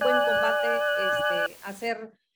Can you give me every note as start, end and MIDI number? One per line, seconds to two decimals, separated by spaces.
0.01 1.46 74
0.01 1.46 80
0.01 1.46 90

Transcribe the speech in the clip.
buen combate, este, hacer